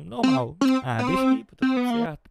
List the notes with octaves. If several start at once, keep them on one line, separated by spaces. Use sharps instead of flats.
C4
C#4
C4
B3
C4
C4
B3
A#3